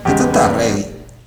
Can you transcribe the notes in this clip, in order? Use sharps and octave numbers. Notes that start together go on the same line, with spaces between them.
E2 C#3 G#3 G4
B4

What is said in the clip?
esto está ready.